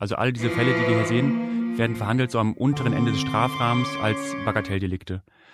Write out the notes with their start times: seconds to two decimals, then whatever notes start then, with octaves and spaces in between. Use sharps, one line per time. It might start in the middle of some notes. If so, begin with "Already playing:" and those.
0.38 E3 F3
1.13 A#3
1.57 F3
2.73 D3 C4 C6 D6
3.52 C#4 C#5